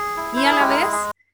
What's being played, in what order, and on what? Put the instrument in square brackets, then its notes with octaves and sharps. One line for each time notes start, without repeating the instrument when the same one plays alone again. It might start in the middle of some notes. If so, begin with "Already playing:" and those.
Already playing: [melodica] G#4
E4
C5
A#4
G#4
G#3 G4
A#4
G#4
G#4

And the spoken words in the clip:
y a la vez